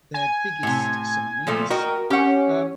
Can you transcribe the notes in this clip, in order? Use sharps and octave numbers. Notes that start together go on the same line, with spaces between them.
G#5
A2 C3
A#2 F3 A3
F#4 A#4 D#5 G5
C#4 G4 F#5